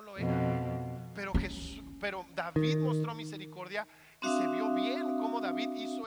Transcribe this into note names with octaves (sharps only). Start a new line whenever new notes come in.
F2 B2
C#4
D#3
C4 D4 F#4 E5 F5 D#6